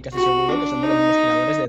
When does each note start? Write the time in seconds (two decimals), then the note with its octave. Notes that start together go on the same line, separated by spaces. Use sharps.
0.13 F#4
0.48 D4
0.83 D#4